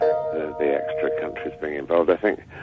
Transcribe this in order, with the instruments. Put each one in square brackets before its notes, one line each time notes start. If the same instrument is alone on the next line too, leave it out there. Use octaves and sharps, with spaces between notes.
[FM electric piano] A#4 D#5 F5